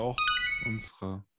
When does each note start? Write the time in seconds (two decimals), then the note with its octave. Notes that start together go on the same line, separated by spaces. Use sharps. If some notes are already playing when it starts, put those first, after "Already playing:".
0.18 D#6
0.27 F#6
0.37 B6
0.46 C#7